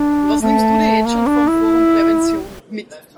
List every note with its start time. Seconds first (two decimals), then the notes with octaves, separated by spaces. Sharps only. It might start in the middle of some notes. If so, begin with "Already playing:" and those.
Already playing: D4
0.41 A3
1.05 A#3
1.26 D4
1.47 E4